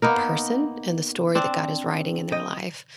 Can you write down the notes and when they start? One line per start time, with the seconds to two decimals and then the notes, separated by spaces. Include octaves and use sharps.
0.02 A#3 B3 D#4 A#4
1.35 C4 D4
2.32 D#5 G5